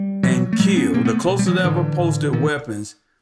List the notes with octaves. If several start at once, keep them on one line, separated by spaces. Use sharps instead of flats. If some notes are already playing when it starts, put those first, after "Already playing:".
Already playing: G3
A#2 E3 F#3
A3
A#2 F#3 G#3
B3 C#4
B2 A#3 C4
A3 B3
B2
G3
E3 F#3
F3
A2 D3 E3
A2
A#2 D#3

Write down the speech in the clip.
and kill. The closest I ever posted weapons,